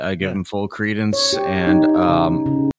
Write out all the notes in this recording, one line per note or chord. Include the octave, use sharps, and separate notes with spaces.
C#5
G4
D#4
C#3
C#3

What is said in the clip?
I give yeah. him full credence, and um,